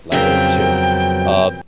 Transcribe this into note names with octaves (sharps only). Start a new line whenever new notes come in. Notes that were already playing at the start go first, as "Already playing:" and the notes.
F2 C#3 F#3 B3 C4 A#4 G5